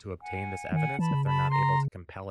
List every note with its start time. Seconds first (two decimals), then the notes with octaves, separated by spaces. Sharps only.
0.21 F#5 G#5
0.72 D#3 F#5 G#5
0.98 E3 A5 B5
1.11 C#3
1.24 A5 B5
1.51 A#5 C6